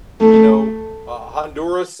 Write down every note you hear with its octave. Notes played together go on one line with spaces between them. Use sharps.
A3